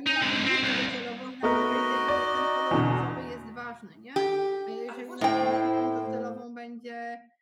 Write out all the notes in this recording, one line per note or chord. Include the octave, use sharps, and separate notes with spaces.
D#4
G#2 D3
C4
C2
A3 B3 D#4 F#4 A#4 D#5
D5
E2 B2 D3
G4
A2 E4 C5 G5